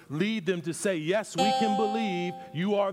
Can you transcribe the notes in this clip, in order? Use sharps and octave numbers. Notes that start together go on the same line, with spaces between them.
C4